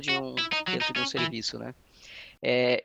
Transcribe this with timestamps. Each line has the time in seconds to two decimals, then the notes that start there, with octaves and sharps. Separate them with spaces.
0.09 F#4
0.38 E4
0.52 D#4
0.68 F#3
0.81 D#4
0.96 C#4
1.18 E3